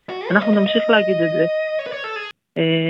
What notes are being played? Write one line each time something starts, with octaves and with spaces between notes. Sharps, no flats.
F#4
C#5
D#5
D#5
D#5
C#5
B4
C#5
A4
G#4